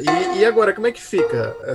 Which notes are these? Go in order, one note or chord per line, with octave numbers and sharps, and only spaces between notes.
F4 E5 F#5
A#4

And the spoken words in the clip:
E, e agora, como é que fica?